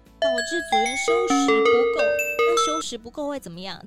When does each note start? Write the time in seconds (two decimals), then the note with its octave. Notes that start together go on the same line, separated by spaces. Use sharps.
0.22 E5
0.38 G#6
0.72 G5
0.86 C#7
1.08 A#4
1.30 C#4
1.48 A4
1.65 A#4
1.99 D5
2.19 E7
2.39 A#4
2.57 E6